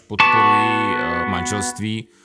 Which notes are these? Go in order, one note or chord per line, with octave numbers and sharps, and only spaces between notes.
B3 F#4 A5 C#6 D6